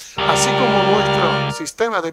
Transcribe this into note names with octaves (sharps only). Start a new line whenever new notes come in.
C#2 G3 A#4 D5 F6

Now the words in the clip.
Así como nuestro sistema de